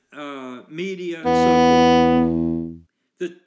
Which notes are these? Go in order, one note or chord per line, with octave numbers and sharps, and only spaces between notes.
E2 B3